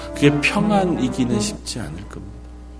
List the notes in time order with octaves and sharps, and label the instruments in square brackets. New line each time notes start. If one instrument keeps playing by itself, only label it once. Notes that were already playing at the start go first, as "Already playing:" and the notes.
Already playing: [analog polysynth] D4 E4
[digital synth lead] D3 [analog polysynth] D#4 F4
[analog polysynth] C4 D4
C4 D4
[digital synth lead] E3 [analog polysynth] F#3 G#3
[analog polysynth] F#3 G#3
F3 G3
D#3 F3
[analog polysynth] D3 E3 [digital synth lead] G#3